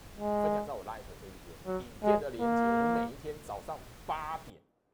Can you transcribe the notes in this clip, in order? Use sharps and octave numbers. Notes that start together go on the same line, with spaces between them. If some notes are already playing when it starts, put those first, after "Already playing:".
G#3
F#3
G#3
A#3